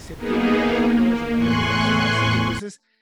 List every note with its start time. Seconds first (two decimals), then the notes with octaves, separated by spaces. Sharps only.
0.16 A#3 B3 D#4 G#4
0.81 A#3
1.34 E2 A2 G#5 C6 C#6 F#6